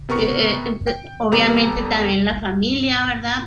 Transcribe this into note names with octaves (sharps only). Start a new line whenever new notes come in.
C3 B3 A#4 C#6 C#7
G5
D#2 G3 B3 A4 A#5 D6